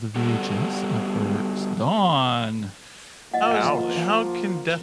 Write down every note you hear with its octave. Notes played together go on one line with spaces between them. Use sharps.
G3 B3 F#4 G4 A4
F3 A#3 F4 D#5 F#5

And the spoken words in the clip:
the VHS efforts. Dawn. How, is, Ouch. how can Death